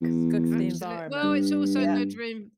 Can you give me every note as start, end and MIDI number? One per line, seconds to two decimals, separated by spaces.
0.02 0.78 40
1.23 2.13 43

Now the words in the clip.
It's good for the environment. Well, it's also Yeah. good room.